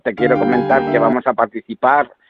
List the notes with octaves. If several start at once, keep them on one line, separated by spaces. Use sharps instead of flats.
D3 F5
G3 G5
D3 G#5
A#3 G5
D3 E5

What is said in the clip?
Te quiero comentar que vamos a participar